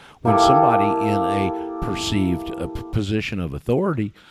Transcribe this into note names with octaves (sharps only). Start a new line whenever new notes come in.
A#3 E4 G4 A4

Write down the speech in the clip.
when somebody in a perceived position of authority